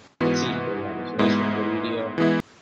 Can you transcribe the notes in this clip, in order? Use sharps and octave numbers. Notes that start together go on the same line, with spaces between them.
G#2 E3 B3 F#4 B4
G#2 G#3 B3 E4
E3 G#3 B3 E4